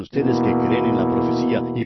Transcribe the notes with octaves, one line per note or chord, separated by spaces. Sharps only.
E2 B2 A#3 E4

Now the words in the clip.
ustedes que creen en la profecía y